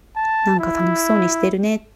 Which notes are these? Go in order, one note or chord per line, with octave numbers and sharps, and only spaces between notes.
A5
E4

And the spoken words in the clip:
なんか楽しそうにしてるねっ